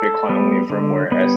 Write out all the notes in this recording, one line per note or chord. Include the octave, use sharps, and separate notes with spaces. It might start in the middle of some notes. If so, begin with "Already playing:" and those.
Already playing: A4
G3 B3
D3
G3 B3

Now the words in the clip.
Bitcoin only firmware as